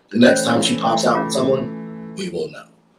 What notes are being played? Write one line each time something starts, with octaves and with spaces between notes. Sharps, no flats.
E3 A3 C#4 C5 C#5
C#4 F4 D6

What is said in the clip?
the next time she pops out with someone, we will know.